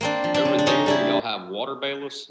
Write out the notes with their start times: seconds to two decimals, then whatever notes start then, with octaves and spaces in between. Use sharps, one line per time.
0.01 A#3 C4 D4
0.24 F3
0.34 C4 D4
0.45 C#3
0.59 D4
0.66 A#3 C#4 D#4
0.86 G3 D4 E4